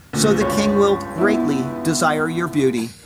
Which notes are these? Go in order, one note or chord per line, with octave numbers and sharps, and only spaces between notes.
D2 A#2
C#2 G2 C#5
B3 E4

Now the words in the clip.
So the king will greatly desire your beauty,